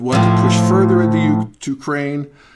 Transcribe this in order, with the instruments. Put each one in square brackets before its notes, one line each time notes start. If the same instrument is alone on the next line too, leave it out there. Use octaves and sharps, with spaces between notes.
[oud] A2 F3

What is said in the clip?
want to push further into Ukraine.